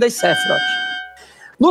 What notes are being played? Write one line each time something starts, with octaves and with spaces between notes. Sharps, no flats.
F#5 G6